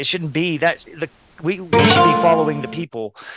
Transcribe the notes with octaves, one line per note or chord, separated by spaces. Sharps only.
A#3
D3
A3
F#4
F4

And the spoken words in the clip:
It shouldn't be that the we we should be following the people.